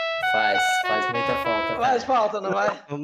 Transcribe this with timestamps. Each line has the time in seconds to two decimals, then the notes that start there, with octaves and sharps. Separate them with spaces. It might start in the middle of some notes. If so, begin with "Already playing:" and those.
Already playing: E5
0.23 F#5
0.54 F#5
0.84 F#4
1.14 C#4
1.44 E4